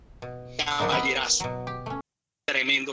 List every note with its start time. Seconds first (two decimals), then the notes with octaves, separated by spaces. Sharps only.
0.22 B2
0.79 F3 F#3 A#3 D4 D#4
0.92 B3 E4 A#4 B4 D#5
1.40 B2 F#3
1.67 G4
1.86 A3 C#4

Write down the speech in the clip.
Caballerazo. Tremendo